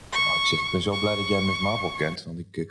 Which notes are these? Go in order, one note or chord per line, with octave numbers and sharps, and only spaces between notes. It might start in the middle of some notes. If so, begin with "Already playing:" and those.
C#6
C#6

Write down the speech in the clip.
Oh, ik zeg, ik ben zo blij dat jij Miss Marple kent, want ik, ik